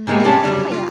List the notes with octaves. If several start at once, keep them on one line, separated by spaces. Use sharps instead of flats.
G#2 C3 G#3 A#3 B3
C3 G3 C#4 A5
F#2 C#3 G3 D4
F4